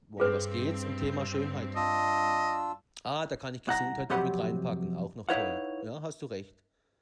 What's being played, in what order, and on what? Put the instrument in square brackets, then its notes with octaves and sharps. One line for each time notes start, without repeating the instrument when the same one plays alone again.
[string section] G2 C4 [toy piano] G#4 B4
[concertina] D4 F4 E6 [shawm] D#5
[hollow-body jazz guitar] C2 F#5 A#5
F2 C3 F#3 G4 F#5 B5
D#4 E4 B4 C#5 F5 F#5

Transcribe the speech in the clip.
Um was geht's? Um Thema Schönheit. Ah, da kann ich Gesundheit noch mit reinpacken, auch noch toll. Ja, hast du recht.